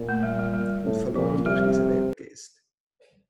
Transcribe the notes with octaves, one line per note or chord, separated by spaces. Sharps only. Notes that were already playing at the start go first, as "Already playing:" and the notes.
Already playing: A#2
A3
G3
G3
G3
A2
A#2 F3
F3
C3 G3